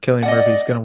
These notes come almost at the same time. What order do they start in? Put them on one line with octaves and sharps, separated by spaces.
F#5 D5 D#5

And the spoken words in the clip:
Cillian Murphy's going to